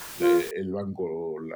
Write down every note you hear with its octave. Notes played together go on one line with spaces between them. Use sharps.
F4